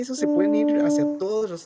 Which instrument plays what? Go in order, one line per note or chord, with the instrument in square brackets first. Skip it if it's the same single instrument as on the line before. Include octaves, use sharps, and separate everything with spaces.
[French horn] D4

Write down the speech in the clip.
eso se pueden ir hacia todos los